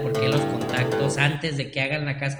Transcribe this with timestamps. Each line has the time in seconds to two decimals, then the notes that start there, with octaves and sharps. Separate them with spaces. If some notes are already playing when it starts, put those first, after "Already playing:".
Already playing: D3 A3 E4 G4
0.15 A2
0.32 E2
0.37 G2
0.60 E2 D3 A3 E4 G4
0.69 G2
0.77 E2
0.92 G2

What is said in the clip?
¿Por qué los contactos antes de que hagan la casa?